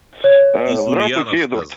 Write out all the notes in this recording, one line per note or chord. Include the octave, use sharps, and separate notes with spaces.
C#5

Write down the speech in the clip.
А, Из Здравствуйте.